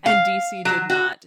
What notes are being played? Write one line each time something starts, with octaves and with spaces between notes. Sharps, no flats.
F5
F#3
F#4